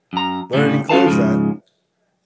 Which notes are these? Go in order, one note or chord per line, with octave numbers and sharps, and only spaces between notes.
F#2 A#5
A2 C#3 F#3 G3
C#4 F#4 A4 F5 A5
G#2 C#3 F3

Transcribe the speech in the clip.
but it includes that.